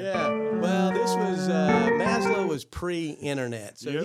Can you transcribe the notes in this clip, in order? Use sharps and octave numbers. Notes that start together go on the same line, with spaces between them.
A3 D5
F#3
F#3 A#4
F#3
A#3 A4
A#4
G3 C5
A#4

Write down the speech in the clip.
Yeah. Well, this was uh, Maslow was pre-internet, so Yep.